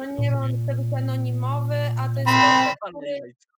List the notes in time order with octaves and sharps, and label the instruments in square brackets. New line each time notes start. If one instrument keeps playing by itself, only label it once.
[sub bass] A#2
[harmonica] C4 B5